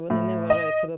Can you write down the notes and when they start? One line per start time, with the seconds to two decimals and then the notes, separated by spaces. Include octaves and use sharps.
0.10 A2
0.50 D#5